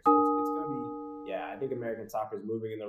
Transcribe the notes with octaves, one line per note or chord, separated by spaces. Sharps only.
D4 A#4 G#5 D#6